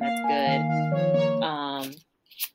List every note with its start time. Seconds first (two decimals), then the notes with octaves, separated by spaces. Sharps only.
0.01 A#3 F5
0.24 A#3 G#5
0.46 D#3 F5
0.69 D#3 F5
0.92 F3 C#5
1.14 A#3 C#5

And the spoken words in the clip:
That's good. Um,